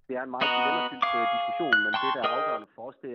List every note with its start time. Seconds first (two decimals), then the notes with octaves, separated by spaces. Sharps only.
0.41 B3 F#4 D#5 F#5 A#5
1.02 G#4 F5 C#6 D6
1.73 F#6
1.94 G5 A5 C6 C#6
2.24 G#4 A#4 D#5 G5 D#6